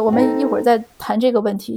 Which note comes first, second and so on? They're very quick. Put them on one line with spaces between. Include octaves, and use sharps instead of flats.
F#4 C4 D#4 A4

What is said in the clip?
我们一会儿再谈这个问题。